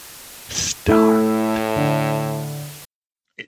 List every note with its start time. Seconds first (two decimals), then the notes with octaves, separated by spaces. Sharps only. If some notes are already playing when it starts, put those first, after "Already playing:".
0.88 A2 A3 E4
1.76 D3